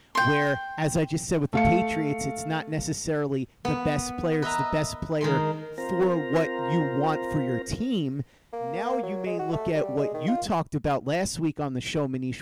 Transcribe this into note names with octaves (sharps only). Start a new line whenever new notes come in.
G5 C6
A3 F5 C#7
B3
B4 D#5 E5 A#5
D#3 G#3 C6
C4 F4 A#4 C5 A#5
A#3
A#3
F#3
G#3
F#4
A3
G3
G#3
D#3
F4